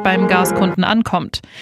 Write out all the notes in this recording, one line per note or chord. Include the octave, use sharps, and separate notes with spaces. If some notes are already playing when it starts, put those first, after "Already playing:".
Already playing: G#3
A#3
G#3
G3
F3
F3